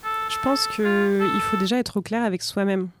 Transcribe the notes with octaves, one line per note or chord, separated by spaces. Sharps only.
A4
A4
F4
A4